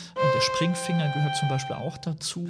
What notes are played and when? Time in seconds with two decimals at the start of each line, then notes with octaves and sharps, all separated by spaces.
0.17 C5
0.67 G5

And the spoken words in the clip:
äh, der Springfinger gehört zum Beispiel auch dazu.